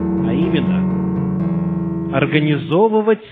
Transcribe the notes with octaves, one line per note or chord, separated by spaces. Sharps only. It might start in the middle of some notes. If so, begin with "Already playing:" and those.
Already playing: E2 F#3 A3
C#3
E2
F#3
A3
C#3
E2